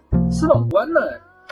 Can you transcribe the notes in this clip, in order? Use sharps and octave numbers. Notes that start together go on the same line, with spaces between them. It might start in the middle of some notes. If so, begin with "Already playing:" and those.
C#2 C3 F3 A#3
A#2